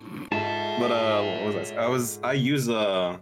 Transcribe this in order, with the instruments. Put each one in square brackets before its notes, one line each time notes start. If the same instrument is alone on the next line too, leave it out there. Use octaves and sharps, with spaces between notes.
[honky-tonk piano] G#2 [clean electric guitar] F4 G#4 A4 [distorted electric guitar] C#5 E5 [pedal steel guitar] A5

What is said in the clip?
But uh, what was I? I was I use uh,